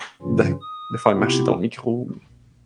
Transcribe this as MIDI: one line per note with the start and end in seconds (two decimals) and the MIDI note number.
0.22 0.52 43
0.22 0.52 49
0.22 0.52 52
0.22 0.52 54
0.22 0.52 61
0.22 0.52 65
0.62 1.14 87
1.15 1.53 48
1.15 1.53 59
1.15 1.53 60
1.15 1.53 64
1.15 1.53 65
1.15 1.53 67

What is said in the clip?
de, de faire marcher ton micro.